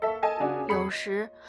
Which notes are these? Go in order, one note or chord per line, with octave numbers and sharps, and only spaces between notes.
A4 E5
A4 D#5 G#5 A5
C#3 D4 F#4 G#5
F2 G#4 B5 C#7